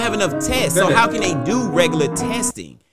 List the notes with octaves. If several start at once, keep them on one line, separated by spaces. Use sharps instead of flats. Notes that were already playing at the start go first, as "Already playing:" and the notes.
Already playing: G#1
E4
C#3
D#4
E3 C#4
F#2
D#4
G#1
C#4
C#3 B3
B3
E3
A#3
F#2
B3